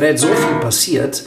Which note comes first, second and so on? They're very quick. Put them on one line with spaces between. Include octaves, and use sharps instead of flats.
A#3 B2 E3 D#3 E2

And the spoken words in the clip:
Welt so viel passiert,